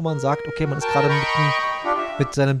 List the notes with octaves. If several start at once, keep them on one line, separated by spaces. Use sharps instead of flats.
A#4
F#4
A#4 G5 A5
D#5 G5 A#5 B5 C#6
D4 F4 G4
E5